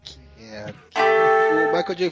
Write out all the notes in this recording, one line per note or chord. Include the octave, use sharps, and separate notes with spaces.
A3 F4 G4 A4